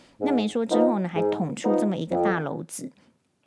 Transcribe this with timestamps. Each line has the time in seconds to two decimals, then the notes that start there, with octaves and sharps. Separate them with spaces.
0.21 G#2
0.69 F3 B3 D#4
1.16 G#2
1.63 F3 B3 D#4
2.11 F2